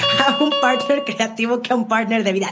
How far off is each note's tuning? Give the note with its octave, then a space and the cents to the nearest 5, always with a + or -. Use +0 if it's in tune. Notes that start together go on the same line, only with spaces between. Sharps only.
C#5 +25
C#5 +25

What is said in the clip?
a un partner creativo que a un partner de vida.